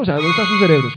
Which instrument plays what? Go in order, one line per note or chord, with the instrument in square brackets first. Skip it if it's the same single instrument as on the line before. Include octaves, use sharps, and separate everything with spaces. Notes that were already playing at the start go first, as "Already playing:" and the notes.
[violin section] C#6 D#6 F#6 C7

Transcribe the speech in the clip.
O sea, ¿dónde está su cerebro? Es